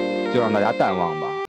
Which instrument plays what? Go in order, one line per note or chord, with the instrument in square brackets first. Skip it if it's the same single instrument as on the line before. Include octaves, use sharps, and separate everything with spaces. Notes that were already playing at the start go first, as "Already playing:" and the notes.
Already playing: [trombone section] A#2 G3 D4 F4 [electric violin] C5
[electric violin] A#4
C5
G4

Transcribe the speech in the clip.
就让大家淡忘吧。